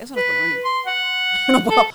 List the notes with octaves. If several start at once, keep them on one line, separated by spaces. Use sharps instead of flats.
B4
C6
F#5
A4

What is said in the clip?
Eso no es poner un límite. no puedo.